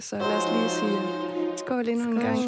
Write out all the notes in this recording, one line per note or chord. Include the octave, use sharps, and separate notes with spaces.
F3 F#3 G#3 D#4 F4 C5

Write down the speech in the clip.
Så lad os lige sige øh, skål endnu en gang.